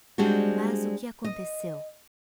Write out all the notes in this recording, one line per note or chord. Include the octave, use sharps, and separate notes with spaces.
G3 G#3 C4 D4 F#4
D#5